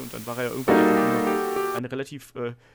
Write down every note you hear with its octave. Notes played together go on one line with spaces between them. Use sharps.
G3 A#3 D#4 F#4 A4
G4
G4
G4